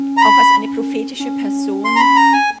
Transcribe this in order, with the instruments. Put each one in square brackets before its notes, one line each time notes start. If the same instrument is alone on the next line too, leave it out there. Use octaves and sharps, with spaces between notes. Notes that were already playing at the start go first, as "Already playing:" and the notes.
Already playing: [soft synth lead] C#4
[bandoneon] A#5
B5
[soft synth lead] C#4
[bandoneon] C6
A#5
B5
A#5
G#5